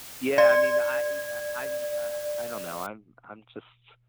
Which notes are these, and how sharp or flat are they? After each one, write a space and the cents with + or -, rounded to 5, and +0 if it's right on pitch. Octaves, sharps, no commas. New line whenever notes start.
D5 +15